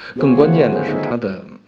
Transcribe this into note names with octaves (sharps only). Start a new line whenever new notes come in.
B3 F4 G4 G#4 C5 C#5
D3 D#3 A3 B3 F4 F#5
C5
G#4 C5
B3 D#4 G#4 E5